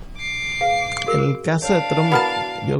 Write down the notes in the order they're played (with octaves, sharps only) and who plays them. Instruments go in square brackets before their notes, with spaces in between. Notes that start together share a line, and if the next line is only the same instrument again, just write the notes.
[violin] D6 C7
[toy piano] G#4 B4 F5
F#4 G#4 A#4
[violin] D4 F5 [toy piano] C#5
[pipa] B3 A#4 A5 [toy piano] E4 F#4 B5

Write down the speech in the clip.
En el caso de Trump, yo